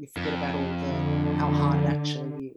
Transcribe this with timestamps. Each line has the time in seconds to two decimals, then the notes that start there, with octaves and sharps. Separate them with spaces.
0.17 F2
0.82 D3